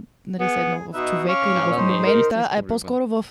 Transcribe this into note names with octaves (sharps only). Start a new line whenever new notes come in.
B3 G#4
B2 D#4 B4 E5
C#4 F5 C#6 D6
D#4 C5
A#4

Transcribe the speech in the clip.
нали, седно в човека или Да, в да, не е момента, а е по-скоро в...